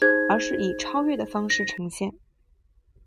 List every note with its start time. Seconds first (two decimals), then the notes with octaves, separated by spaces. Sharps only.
0.02 D#4 G#4 C5 G#6
1.50 A#6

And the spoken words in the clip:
而是以超越的方式呈现。